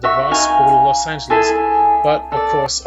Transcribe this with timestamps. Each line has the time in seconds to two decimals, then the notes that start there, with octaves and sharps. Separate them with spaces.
0.04 F#4 E5 C#6
0.31 D#4 F5 G#5
1.30 E4 G#4 A4 G#5
2.32 A4 D5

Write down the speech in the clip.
the vast sprawl of Los Angeles, but of course